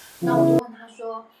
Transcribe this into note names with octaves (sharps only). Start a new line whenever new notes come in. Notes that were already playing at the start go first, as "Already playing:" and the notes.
C#3 E3 B3 E4